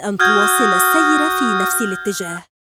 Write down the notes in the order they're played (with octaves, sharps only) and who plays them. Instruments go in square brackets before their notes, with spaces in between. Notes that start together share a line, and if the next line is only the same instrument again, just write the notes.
[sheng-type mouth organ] F#4 D#6 [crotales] F6 G6 G#6